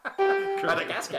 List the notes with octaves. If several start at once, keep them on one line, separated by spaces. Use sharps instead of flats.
G4